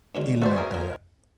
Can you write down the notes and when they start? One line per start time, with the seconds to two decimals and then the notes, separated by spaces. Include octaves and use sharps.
0.15 F#2 D3 G#3
0.42 A3 B3 F#4 C5 D5
0.55 C#4 G#4 A#4
0.74 F3 A#4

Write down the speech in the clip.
ilmentää ja,